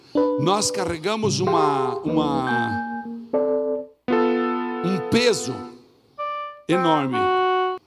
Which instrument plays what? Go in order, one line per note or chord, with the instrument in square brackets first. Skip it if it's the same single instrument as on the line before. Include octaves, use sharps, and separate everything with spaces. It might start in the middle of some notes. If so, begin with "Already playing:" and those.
[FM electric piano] D4 B4
[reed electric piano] A2 C#3 G3
G4 G#4 F5 G5 C6
C#2 F3 A#3 D#4 B4
A#3 G#5 G6
A#3
C4 A4 D5
[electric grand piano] B3 F4 A4
[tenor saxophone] D5
C4
F#4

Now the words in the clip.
nós carregamos uma, uma, um peso enorme.